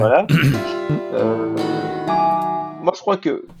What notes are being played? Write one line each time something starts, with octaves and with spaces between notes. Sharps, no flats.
G3 F4 E5
E2 A2
D#3 F#4 B5
F#3 E5 G#5 A#5 D6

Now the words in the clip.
voilà. Euh, moi, je crois que